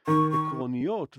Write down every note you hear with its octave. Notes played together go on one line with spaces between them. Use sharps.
D#3 C#6
C#6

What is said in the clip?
עקרוניות